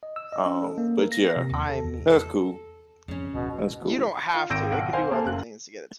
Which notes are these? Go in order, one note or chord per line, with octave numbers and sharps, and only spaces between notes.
D#5
E6
D#5
C#4
A4
A#3
A#4
A#6
C3
D#2
A4
E2
A4
F2 C#3 C#4
D1 B1 B2
F4
G#1 D#3 E6 G6 A#6 D7
B1 F#5
C5 F5 G#5
A#3 A4
F#1 F#6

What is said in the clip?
Um, but yeah, I mean, that's cool. That's cool. You don't have to. It can do other things to get it.